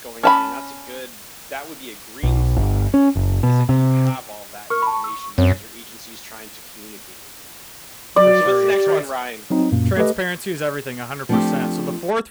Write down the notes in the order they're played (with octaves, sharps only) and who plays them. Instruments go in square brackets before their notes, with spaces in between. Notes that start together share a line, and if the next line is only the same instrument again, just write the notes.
[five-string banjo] C#4 A5 B5
[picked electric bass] B1
G1
C#4
F#1
B2
C3
[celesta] A#4 F6 [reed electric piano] C#6
[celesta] A5 B5
E6
[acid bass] F#2 [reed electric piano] C4 [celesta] C#5
[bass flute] F#3 [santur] D5
[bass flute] G4
[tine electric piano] F#3 C4 D#4
F#2 A#2 A#3
A3 G4 A4 B4 D#5
[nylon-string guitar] F3 A3 C4 D4 F4 G4